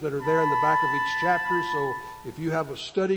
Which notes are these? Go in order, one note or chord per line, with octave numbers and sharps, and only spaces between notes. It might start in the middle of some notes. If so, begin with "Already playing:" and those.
A5 B5